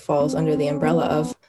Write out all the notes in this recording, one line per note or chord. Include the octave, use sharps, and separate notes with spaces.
C4
C#4
B3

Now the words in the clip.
falls under the umbrella of,